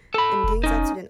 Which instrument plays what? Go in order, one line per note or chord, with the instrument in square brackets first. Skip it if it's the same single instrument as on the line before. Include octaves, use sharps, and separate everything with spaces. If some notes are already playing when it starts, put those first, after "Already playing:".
[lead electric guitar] A4 B5
[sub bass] F1
[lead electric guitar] C#4 D#4